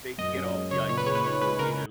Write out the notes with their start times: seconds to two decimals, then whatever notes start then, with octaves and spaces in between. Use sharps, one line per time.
0.18 F#2 D#5
0.36 C#4
0.54 G#3
0.71 C#3 C#5
0.89 A#2 C#5
0.97 B4
1.06 G#4 C#5
1.15 B4
1.24 D#4 C#5
1.41 G#3 B4
1.59 C#3 A#4